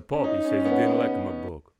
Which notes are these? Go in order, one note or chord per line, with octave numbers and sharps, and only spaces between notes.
C#4
D#4
C#4
C#4
B3
B3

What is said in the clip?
Pope, he said he didn't like my book.